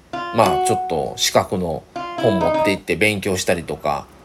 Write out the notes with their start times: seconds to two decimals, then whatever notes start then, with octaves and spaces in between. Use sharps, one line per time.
0.13 F4
0.43 F#4
1.96 F4
2.18 E4
2.41 D#4
2.54 D#4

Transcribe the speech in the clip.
まあちょっと資格の本持って行って勉強したりとか